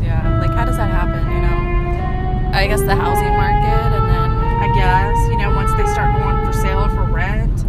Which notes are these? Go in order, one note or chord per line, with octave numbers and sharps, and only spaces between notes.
E4
F4
F#4
G4
G#4
A4
A#4
A4
G#4
A4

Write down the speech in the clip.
Yeah. Like, how does that happen? You know. I guess the housing oh. market, and then I guess you know once they start going for sale or for rent.